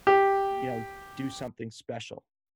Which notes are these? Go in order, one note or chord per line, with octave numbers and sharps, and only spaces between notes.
G4